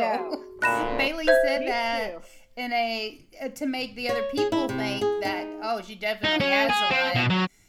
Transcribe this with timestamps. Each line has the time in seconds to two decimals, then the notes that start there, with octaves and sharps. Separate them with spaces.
0.18 F#4 G#4
0.62 D2 A#2 D#5 A5 B5 F#6 A#6 E7
1.27 C5 E5 G#6
4.09 C#5
4.37 G#4
4.52 E4
4.69 C3
5.01 G#4
5.25 D#4
6.24 D#4
6.40 C#4
6.70 G#4
6.91 C4
7.16 B2
7.30 F#3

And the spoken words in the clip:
know. Bayleigh said Me that too. in a to make the other people think that oh she definitely has one